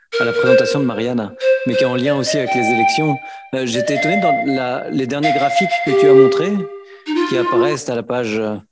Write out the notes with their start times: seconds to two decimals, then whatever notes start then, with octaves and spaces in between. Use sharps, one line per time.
0.13 A#4
0.33 A#4
0.45 C5
1.41 C5
1.72 C5
2.05 D5
2.26 D#5
2.47 G5
3.73 D5
3.85 D#5
3.95 F5
5.23 F5
5.39 F5
5.55 F5
5.71 F5
5.87 G4
7.07 D#4
7.15 F4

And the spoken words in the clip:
à, la présentation de Marianne, mais qui est en lien aussi avec les élections. Euh, j'étais étonné dans la, les derniers graphiques que tu as montrés, qui apparaissent à la page